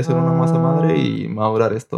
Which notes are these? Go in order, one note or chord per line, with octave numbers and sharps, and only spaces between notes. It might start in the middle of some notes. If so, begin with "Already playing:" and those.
E3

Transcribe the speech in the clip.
hacer una masa madre y me va a durar esto.